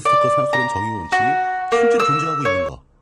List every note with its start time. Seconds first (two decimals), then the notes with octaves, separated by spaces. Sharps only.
0.05 D5
0.53 A#5
1.12 F#4
1.72 A#3
2.00 E6
2.45 C#5